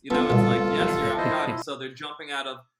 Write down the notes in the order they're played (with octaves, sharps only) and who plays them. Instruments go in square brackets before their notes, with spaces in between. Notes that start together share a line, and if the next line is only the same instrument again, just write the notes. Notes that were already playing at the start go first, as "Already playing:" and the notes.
[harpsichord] B3 C4 [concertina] F4 A4
[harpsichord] C2 A#2
D#2
[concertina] E4 C5 D#5